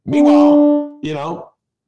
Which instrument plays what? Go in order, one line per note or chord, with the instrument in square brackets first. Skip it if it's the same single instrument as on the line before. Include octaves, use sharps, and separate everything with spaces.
[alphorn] D4